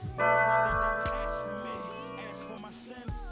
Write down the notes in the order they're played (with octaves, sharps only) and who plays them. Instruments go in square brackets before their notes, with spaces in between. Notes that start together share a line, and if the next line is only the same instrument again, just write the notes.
[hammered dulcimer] A3 B4 D5